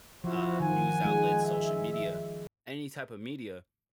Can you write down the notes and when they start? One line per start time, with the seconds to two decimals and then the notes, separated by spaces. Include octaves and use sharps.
0.24 F3 E4 F#4 C5
0.60 D#3 F#5 G#5
1.05 G#3
1.43 E5